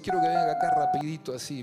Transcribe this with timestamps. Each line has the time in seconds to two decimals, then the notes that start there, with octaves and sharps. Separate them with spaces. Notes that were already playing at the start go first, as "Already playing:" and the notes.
0.09 F#5
0.35 F5
0.61 F#5